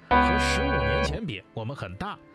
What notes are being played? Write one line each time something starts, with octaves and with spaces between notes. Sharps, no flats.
C#2 B3 B4 C#5 G5